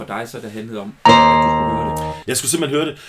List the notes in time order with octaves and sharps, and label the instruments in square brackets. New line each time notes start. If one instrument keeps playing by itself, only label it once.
[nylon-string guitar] D#2 C5 [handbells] A#5